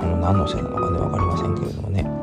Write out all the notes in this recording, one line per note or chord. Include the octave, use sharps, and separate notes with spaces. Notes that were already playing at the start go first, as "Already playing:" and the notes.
Already playing: A3 E6
A3
E6
E3 D#6
C4
F3 D#6
E2
E2 C#6
F3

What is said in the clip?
何のせいなのかね分かりませんけれどもね。